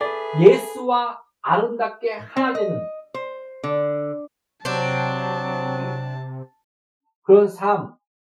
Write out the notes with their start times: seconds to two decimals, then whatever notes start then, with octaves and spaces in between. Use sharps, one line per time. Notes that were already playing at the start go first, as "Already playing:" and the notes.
0.01 G#4 A4 B4 D5 E5
2.37 C4
2.55 D#5
3.14 C5
3.64 D3
4.65 C3 F#3 C4 D4 A5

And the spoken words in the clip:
예수와 아름답게 하나 되는 그런 삶,